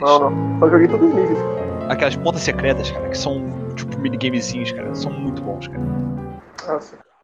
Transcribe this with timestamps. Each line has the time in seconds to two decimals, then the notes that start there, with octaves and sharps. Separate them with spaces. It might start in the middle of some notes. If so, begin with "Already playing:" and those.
0.20 A2 E3 G#3 C#4 A#4
0.65 G#2 E3 G3 B3 A4
0.89 G#4
1.11 B2 F#3 A3 A4
1.23 A#4
1.35 C5
1.46 C#5
1.57 F2 C#3 F3 A3 C4 D#5
1.81 E5
2.03 F#2 C#3 F#3 B3 E5
2.49 C#2 C#3 F#3 B3 D5
2.61 C#5
2.73 C5
2.84 C5
2.96 F2 C3 F3 G#3 C4
3.41 C3 F3 A3
3.88 A2 F3 A#3 B4
3.99 C5
4.11 C#5
4.22 C5
4.34 A#2 F#3 A#3
4.57 C5
4.79 G#2 D#3 G3 A#3 C#4 G#4
5.02 G4
5.25 E2 C#3 F3 F4
5.72 D#2 C#3 E3 G3 B3
6.17 G4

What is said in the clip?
Não, não. Só joguei todos os níveis. Aquelas portas secretas, cara, que são tipo minigamezinhos, cara. São muito bons, cara. Nossa.